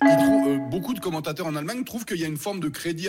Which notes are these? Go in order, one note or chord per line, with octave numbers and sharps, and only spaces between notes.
C#4 E5